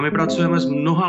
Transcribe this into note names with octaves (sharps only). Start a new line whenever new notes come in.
G#3
E4
C4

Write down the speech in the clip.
my pracujeme s mnoha